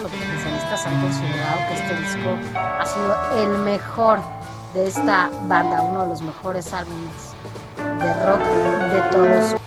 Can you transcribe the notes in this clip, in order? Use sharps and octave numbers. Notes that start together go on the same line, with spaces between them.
G3
D#2
E4
C#3
D#3
F4
G3
A#2
D4 C#5 E5 F#5 A#5
G5 C6 C#6
D4 A#4 C5 D5 G#5 A#5
F4 F#5 G5 C6
D4
G5
E4
B1
A4
F3
C#5
F#5
F4
F#3
A3
A4